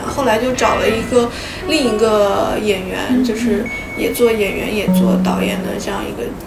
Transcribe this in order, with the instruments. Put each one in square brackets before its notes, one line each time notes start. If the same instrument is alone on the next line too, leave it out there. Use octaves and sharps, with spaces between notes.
[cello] A#2 [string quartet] D3 C4 E4
[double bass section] A#1 G2 F#3 [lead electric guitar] C4 [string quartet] G#4 [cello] E5
[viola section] F#4
[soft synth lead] C#7
F#3